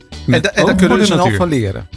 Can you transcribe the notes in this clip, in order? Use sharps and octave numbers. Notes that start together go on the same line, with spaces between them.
G#3
F#3
G#3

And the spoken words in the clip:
En, da en daar kunnen we snel van leren.